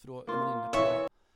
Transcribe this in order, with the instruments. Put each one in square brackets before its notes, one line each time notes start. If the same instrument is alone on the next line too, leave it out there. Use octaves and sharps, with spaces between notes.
[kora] A#3 F4
[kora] E3 [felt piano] C#5 [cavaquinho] E5 C#6